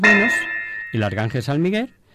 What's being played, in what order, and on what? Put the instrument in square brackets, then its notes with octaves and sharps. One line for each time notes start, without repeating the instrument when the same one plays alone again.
[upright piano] A6 A#6 C7 D#7 E7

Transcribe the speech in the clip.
buenos, el arcángel San Miguel